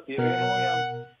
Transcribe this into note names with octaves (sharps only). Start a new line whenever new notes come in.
B2 A#4 F#5 F6